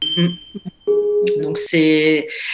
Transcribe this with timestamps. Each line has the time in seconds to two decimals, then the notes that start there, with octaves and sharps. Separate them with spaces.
0.02 G7
0.88 G#4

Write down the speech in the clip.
Mm. Donc c'est